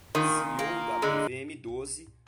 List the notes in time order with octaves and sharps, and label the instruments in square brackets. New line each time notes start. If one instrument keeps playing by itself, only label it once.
[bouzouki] A#2 [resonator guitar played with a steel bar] D#3
[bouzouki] A#3
[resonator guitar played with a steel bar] D3 [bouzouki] G#3